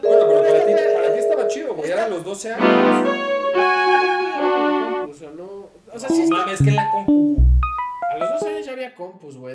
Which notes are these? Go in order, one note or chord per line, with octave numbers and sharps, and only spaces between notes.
G#4 A#4 D5 E5
G3 A3 B3 D#4 F4 G4
C#5
F#4 G#5
D4 F#4
E4
D#6
C#3
A5
D4
B1
D#6
B5
F5
E5
G#4